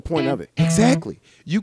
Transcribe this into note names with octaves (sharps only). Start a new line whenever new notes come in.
E3
E3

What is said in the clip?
point of it. exactly. You